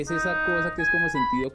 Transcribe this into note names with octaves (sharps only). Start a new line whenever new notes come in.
D#4
G#5
B5